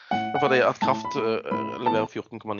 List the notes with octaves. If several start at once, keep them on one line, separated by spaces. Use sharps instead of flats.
A2 F#5
F#5
A3
A2 A5
B5
A3
A2 B5
E3 B3 A5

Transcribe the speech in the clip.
Fordi at Kraft leverer 14,9